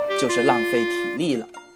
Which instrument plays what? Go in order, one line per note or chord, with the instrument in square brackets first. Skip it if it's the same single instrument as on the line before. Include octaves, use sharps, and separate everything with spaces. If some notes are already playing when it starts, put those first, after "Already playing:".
Already playing: [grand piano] D5
[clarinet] G4
F4